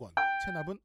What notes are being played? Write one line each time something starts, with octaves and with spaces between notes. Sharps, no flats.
G5